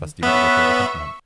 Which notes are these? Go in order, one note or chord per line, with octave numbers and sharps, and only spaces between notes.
B3 C#4 A4 B4 E5 C#6